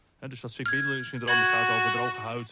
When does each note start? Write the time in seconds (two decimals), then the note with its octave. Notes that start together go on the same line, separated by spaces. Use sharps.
0.66 F6 G#6
1.27 F#4 B5 G#6 F#7